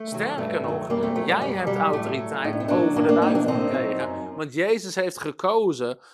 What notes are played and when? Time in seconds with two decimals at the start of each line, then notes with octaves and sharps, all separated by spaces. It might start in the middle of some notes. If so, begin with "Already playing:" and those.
Already playing: A3
0.12 D#3 F#3
0.38 G2 A3
0.64 D#3 F#3
0.90 F#2 G3 A#3
1.03 A3 C4
1.15 F#3 A3
1.29 G3
1.41 F#2 G3
1.67 F#3 G3
1.93 A2 A3
2.19 F#3
2.44 A2 D#4
2.53 D4
2.60 C4
2.68 F#3 A#3 D4
2.96 A2 A#3 D4
3.09 A#3 D4
3.22 F#3 C4 D#4
3.35 A#3 D4
3.48 A2 C4 D#4
3.74 F#3
4.00 F#2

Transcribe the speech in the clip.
Sterker nog, jij hebt autoriteit over de duivel gekregen, want Jezus heeft gekozen